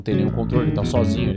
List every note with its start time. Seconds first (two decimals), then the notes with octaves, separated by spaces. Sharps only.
0.12 C#3 F#3
0.28 A1
0.51 A1 D3 D#3
0.80 E1 A#1 E2 B2
0.95 F#2 G#3 A3 C#4
1.15 A#1 E2 C3 F#3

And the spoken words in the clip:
tem nenhum controle, ele está sozinho, ele